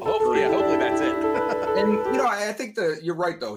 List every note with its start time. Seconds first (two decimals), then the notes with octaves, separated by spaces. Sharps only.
0.06 A4
0.20 A4
0.34 G4
0.49 E4
0.59 D4
0.70 E4
0.81 G4
0.91 E4
1.02 E4
1.13 D4
1.23 A4
1.34 B4
1.67 A4
1.77 B4
1.91 A4
2.05 G4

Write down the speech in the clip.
Hopefully, yeah, hopefully that's it. and you know, I, I think the you're right though.